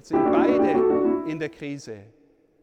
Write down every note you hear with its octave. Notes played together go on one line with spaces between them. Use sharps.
E4 G4
D4 F#4
E4
D4 F#4
E4 G4
F#4 A4
D4 F#4
E4